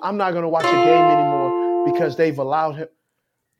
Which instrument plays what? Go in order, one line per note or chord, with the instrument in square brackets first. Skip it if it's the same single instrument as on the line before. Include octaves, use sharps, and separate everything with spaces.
[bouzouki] F4 A4